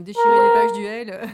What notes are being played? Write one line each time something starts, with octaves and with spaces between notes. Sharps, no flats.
A#4